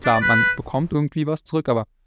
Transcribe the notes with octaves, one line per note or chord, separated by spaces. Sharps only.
D4
D5
B4